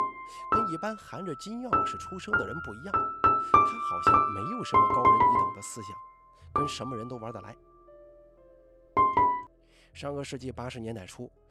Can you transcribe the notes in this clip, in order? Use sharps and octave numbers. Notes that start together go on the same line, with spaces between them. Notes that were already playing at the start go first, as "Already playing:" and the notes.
Already playing: C6
E6
E6
F6
E6
E6
D6
E6
D6
C6
C6
C6
B5
C6
D6
C6
B5